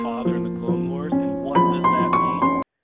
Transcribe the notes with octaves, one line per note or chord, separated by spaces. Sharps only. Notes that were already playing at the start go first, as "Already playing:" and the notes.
Already playing: A#3 C6
F3
F3
C#4
F3 B5
C6
F3
C#6
C#4 C6